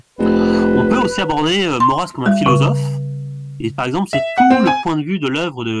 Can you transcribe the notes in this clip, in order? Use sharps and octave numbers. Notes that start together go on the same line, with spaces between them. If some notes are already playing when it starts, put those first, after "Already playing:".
F1 B4
C6
G3
C#3
E5
F#5
C4
G#5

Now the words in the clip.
On peut aussi aborder euh, Maurras comme un philosophe, et par exemple, c'est tout le point de vue de l'œuvre